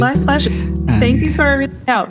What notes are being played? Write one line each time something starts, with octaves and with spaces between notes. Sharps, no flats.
D2 E3 F#3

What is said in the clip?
My pleasure. Thank you for reaching out.